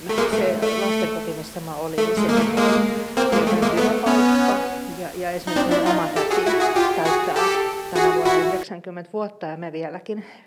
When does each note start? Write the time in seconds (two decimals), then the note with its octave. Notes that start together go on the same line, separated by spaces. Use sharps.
0.09 A3
0.18 G#3 A#3
0.33 A3
0.62 A3
1.98 A3
2.17 G#3
2.29 A#3
2.37 A3
2.57 G#3 A#3
3.17 A#3 C4
3.32 G#3 A#3
3.47 A3
3.62 G#3 A#3
3.77 A3 B3
4.06 B3 C#4
5.47 D#4
5.56 C4 D4
5.71 D4 E4
5.86 D#4 F4
6.16 G4 A4
6.31 F#4 G#4
6.46 E4 F#4
6.61 F#4 G#4
6.76 F4 G4
7.05 F#4 G#4
7.36 G4 A4
7.96 F#4 G#4
8.25 E4 F#4